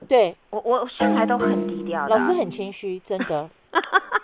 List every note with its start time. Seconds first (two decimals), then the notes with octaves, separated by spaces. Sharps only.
1.00 G#3 D#4 C5 F5 G#5
1.40 G3 D4 F4 A#4
2.16 B3 G4